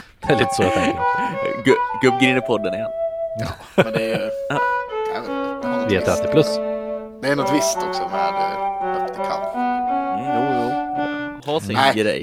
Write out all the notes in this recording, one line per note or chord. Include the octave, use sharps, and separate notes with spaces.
A5
C#5 G5
C#5
B4
C#5
B4 B5
A5
G4 G5
C#5
E5
C#5
B4
A4
C#4 B4
B3 C#5
A3 D5
B4
G3 C#5
D5
E5
F#3 A5
G5
G3 G5
F#3
B4
G3 C#5
D5
E5
B3 F#5
C#4
D4
D4